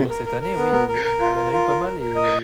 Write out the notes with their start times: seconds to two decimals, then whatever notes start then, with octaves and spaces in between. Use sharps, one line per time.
0.10 A#4
0.26 A#4
0.41 A#4
0.57 B3
0.73 A#4
0.88 A#4
1.04 A#4
1.21 F4
1.36 A#4
1.52 F4
1.69 A#4
1.84 A#4
2.00 A#4
2.16 D#5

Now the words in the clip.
Hein. cette année, oui, il y, en a eu pas mal et,